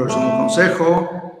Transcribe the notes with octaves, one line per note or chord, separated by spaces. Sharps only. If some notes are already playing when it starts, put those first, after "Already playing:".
Already playing: C3 E3 B3
A3
A3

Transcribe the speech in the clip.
del Sumo Consejo,